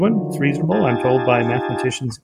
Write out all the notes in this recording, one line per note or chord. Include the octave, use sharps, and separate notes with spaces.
D3 D#3 F3 F#3
D#4 F4 G4 G#5 A5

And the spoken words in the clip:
one. It's reasonable. I'm told by mathematicians,